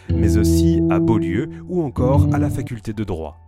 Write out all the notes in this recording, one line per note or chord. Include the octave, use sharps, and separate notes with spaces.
E2 E3
E2 D3
F#2
A2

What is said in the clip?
mais aussi à Beaulieu ou encore à la faculté de droit.